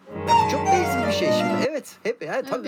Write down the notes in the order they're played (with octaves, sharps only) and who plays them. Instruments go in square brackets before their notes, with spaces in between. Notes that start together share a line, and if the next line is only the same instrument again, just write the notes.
[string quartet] F#2 D#3 G#3 C#4
[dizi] A#5
A5
G5
F#5
F5
D5
[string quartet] A#2 G3 B3 D4 F4 [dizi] D#5
[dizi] F5
E5